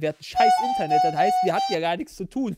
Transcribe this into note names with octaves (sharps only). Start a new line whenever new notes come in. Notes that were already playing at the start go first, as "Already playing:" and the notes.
F#5
A5
G5
F#5
F#5
G5